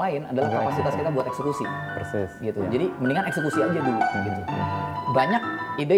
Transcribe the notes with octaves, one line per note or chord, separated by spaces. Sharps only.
F#5
G5
A5
F#2 D3 B5
B5
C#6
D6
B5
C#6
G2 D3 A6
F#6
E2 C#3 E3
F#6
G6
F#6
G6
F#6
A2 E3 E6
A5
G5
F#5
G2 D3 A5
B5
A5
B5
B5
A6
A6
A2 E3 E6
B5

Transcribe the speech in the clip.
lain adalah kapasitas eksekusi. kita buat eksekusi. Persis. gitu. ya. Jadi mendingan eksekusi aja dulu gitu. Banyak ide